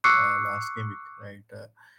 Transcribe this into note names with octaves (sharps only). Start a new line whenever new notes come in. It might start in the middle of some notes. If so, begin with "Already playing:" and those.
C#6 D6 E6 F#6 C7 C#7